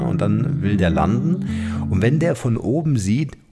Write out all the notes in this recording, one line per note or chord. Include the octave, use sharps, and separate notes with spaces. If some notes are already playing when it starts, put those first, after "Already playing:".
Already playing: E3
C#3
C#3
F2 G3
F3
C#3 G3
C#3
F2 A3
C#3
C#3